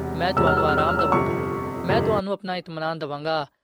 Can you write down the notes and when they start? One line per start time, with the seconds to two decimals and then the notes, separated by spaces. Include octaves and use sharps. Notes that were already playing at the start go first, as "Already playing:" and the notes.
Already playing: E1 E2 C3
0.37 E1 E2 C3 E6
0.47 F6
0.57 E6
0.69 F6
0.78 E6
0.89 F6
0.99 E6
1.12 G1 F2 C3 C#6
1.89 G1 F2 C3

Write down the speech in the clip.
ਮੈਂ ਤੁਹਾਨੂੰ ਆਰਾਮ ਦਵਾਂਗਾ। ਮੈਂ ਤੁਹਾਨੂੰ ਆਪਣਾ ਇਤਮਾਨਾਨ ਦਵਾਂਗਾ।